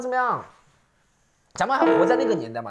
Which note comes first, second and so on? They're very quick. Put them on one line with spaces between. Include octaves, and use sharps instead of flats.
E4 A#4 A4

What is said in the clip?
怎么样？咱们还活在那个年代吗？